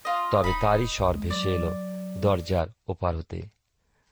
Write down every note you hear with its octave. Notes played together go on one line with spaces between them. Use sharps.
F4 D#5
D1 D#4 B5
B1
G#3
F#3 D5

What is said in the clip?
তবে তারই স্বর ভেসে এলো দরজার ওপার হতে।